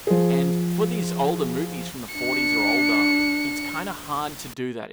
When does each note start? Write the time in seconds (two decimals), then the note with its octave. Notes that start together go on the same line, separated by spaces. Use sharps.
0.07 F3 G#4
2.14 D4 C#7